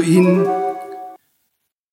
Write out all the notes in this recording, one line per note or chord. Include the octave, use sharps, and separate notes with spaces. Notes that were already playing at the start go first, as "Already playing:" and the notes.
E4
C#5
G4
F#5